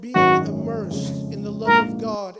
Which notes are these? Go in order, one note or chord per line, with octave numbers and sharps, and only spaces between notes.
G#1 F#2 D#3 G#3 C#4 F#4
F2 C#3 F3 G#3
A#1 G#2 F3 A#3 A#4